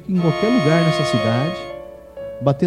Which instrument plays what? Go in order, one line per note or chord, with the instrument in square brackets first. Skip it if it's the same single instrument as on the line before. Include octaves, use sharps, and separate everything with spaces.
[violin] F4 C#6 [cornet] D#5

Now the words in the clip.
que em qualquer lugar nessa cidade, bater